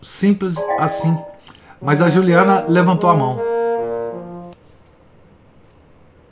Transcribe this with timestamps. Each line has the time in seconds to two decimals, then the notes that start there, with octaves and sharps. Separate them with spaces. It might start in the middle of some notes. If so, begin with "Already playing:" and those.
0.56 G#4 D5 G#5 A5 C6
0.68 E4 D#5 F5 G5 G#5
0.81 D5 D#5
1.00 D#4 A#5
1.82 F#3
2.27 A#3
2.58 D#3
2.96 G#3
3.35 A#3
3.78 A#2
4.12 F3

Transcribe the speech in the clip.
Simples assim. Mas a Juliana levantou a mão.